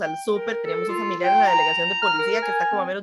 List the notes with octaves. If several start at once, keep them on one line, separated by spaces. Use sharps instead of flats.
G5
A#4
A4
F4
G5
A#5
F6
A#4
G#5
C4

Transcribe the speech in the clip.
al súper, teníamos un familiar en la delegación de policía que está como a menos